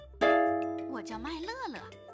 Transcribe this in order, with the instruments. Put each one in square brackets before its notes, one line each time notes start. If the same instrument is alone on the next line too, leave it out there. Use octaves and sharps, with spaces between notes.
[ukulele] E4 G#4 D5 F5